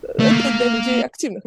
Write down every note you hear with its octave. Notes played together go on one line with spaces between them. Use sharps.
A3
A#3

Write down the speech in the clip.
это для людей активных,